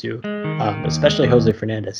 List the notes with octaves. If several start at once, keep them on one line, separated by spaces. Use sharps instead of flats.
G#3
D#3
D#3
D#2
G#3
D#2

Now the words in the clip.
to, um, especially Jose Fernandez.